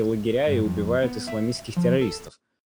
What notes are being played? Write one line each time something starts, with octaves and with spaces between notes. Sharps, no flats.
G2
F2
B3
E5
F3
A4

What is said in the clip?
лагеря и убивает исламистских террористов.